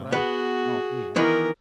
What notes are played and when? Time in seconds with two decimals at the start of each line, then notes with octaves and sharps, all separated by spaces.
0.12 B3 F#4 G#4
1.16 D#3 E3 B3 A#4